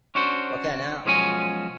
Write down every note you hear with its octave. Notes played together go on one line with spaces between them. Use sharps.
C#4 D4 F#4 C5
B1 F3 G#3 C#4 F#4 G#5